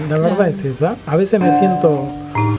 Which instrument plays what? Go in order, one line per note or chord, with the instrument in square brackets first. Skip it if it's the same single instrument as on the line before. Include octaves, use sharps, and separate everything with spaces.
[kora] D3 C5
[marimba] A2 D#4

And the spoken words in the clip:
La verdad es esa. A veces me siento